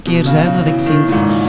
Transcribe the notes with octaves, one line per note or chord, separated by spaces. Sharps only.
B2
C#3
C#3
E3
D#3
A#2
G#2